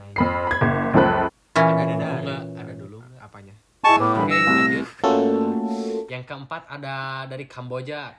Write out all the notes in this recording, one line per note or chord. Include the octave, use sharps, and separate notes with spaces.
F2 B5 C7
B5 G#6
F#1
C#2 F#2 F3 A4 B5 F#6
A#2 E3 C#4
E4 G#4 D#5 G#5 A5 C#6
A2 B3 D6
G2 D3 E3 B5
E6 A#6
C2 A2 C3
A3 A#3 C#4 F4 F#4 A4